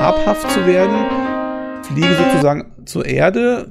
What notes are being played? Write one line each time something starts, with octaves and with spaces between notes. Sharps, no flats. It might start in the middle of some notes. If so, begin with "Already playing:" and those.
Already playing: D#4
C4
C#4
A#3
C4
C4
D#4
C#4
C4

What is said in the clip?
habhaft zu werden, fliegen sozusagen zur Erde.